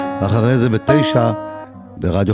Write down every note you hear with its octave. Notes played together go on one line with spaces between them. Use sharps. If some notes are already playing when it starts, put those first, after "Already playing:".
Already playing: C#4
D#4